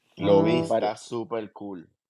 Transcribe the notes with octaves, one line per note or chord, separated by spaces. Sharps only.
G2 E3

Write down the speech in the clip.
Lo vi, Pare- está súper cool.